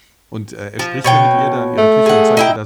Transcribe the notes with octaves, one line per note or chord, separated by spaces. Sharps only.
F3
B2 C#5 G5
A3
G#4 F#5
D#4 E4 G5